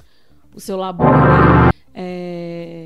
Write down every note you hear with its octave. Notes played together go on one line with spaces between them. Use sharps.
D#2 B2 D3 F3 C4